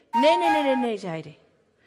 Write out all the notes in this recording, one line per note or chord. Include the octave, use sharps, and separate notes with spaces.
A#5
G#5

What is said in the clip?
Nee, nee, nee, nee, nee, zei hij.